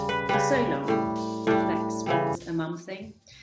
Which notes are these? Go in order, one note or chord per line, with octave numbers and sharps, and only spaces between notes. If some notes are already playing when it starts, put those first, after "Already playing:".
Already playing: C#3 G3
B4
C#3 G3 B4
A2 G3
A2 G3 D4
C#3 E3 G3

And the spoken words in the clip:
For so long, flex was a mum thing.